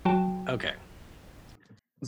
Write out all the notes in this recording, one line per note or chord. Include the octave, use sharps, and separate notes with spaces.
F#3 F#4 G5 A5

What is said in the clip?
Okay. Is